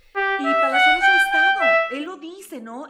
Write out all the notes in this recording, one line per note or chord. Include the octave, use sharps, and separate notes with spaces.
G4
E5
F#5
G5
G5
E5